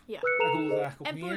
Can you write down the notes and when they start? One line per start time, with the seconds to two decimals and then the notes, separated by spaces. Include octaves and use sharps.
0.23 B4 E6 F#6 C#7
0.39 A4 B4 A#5 E7 F7
0.55 D#4
0.69 G#4 A4 C5 D#5